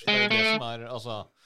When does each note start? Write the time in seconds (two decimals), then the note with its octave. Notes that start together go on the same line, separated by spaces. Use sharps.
0.08 G#3
0.31 A3